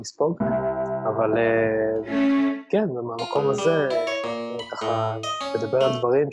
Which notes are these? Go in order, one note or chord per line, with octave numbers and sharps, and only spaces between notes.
C2
A3 C#4
F4
C#2
G3
E4
C#5
A#2
B5
A2
D#5
C#4
A3